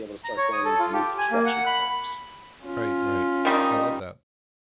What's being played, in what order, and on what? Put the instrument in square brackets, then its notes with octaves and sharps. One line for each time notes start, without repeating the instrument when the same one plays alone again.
[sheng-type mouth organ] A#5
C#5
D#6
A4
F4
G4
G#5
A#3
F#5
B5
[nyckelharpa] C#4 F4
[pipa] D#3 G3 D#4